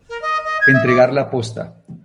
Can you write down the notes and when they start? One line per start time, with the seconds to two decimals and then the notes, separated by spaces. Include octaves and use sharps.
0.09 A#4
0.22 D#5
0.45 D#5
0.61 G#6
0.73 E5
0.86 D6